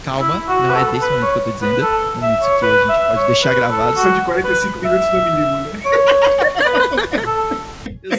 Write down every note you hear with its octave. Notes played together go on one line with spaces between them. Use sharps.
E4
F#4
B4
A4
B4
C#5
B4
A4
E5
C#5
B4
E5
C#5
B4
A4
F#4
B4
E5
C#5
B4
A4